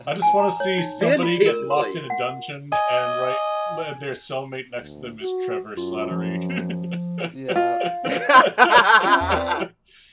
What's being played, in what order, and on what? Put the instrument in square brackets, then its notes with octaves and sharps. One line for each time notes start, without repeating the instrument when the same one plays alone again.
[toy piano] G#5
A#5
C#5
D#4
D5
F4
A#4
C6
F#5
[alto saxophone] D#5 [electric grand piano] G#5
[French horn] D2
F#4
[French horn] F#2 [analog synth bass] F4
[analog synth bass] F3
[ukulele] F4
[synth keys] C#6
C4 C#4 F4 E5 G5 A5
E2
C4 F4 B4 D5 E5
E4 F#4